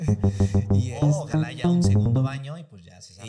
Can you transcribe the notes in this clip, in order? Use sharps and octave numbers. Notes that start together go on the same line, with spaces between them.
G#2
G2
G2
G2
G2
D3
D#3
F3
G2
G#2
A#2
C3